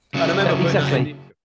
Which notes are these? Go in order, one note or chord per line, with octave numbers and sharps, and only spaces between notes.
C#3 F#3 C#4 E4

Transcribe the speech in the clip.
And I remember putting that exactly.